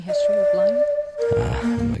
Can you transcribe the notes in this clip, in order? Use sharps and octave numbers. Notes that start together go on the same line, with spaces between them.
D#5
D5
A#4
A#3